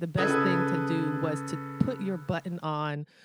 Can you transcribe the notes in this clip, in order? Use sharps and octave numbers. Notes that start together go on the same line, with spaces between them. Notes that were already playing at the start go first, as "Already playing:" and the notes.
C#3 A4 B4 D#6 G#6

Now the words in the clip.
the best thing to do was to put your button on,